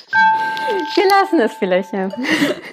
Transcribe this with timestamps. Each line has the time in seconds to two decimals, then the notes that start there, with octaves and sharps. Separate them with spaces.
0.13 A5 G6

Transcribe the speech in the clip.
wir lassen es vielleicht, ja.